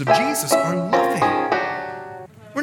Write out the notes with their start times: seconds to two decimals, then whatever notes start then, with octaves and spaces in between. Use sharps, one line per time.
0.07 G4 A4 E5 G#5
0.51 C#4 E5
0.93 C4 C#4 F4 A#4
1.22 D#3 F3 C#4 G#4
1.52 F#3 D4 F#4 G4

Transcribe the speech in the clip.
of Jesus are loving. We're